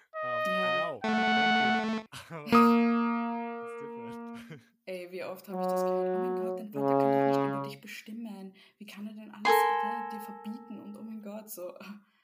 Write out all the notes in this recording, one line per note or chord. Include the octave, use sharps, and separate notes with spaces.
D#5
A3 F#5
A#3 D#6
F#3
C#3
A4 A#4 G#5 C6